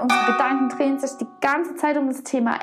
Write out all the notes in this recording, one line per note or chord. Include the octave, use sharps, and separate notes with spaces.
F#4 G5 D6 D#6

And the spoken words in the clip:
unsere Gedanken drehen sich die ganze Zeit um das Thema